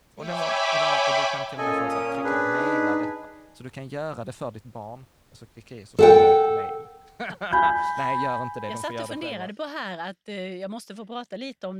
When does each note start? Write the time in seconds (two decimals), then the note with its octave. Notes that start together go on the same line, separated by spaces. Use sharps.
0.17 C#5 E5 G5 G#5 B5 D6
1.58 A#2 C#4 A4 D#5 G#5
1.89 D#6
2.24 D4 G#4 B4
2.59 D#4
5.99 A4 F#5 G5
7.52 G#5 B5 G6